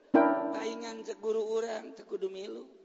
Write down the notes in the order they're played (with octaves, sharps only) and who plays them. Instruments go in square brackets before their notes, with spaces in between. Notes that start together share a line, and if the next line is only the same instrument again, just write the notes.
[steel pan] C#4 D4 E4 A#4 G5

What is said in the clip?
Paingan cek guru urang teu kudu milu,